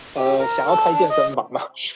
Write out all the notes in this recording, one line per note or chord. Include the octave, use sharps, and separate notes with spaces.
G4
A#4
A4
D4
D#5